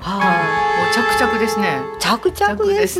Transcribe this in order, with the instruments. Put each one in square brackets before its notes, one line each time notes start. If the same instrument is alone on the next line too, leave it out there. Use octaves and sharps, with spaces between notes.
[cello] G#4 A4 [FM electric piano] G#5 C#6